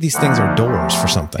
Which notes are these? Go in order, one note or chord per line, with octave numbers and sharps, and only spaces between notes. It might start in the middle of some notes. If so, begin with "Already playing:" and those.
D2 D3 F3 A#3 D#4 F#5
E2 C3 F3 A3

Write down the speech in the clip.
these things are doors for something?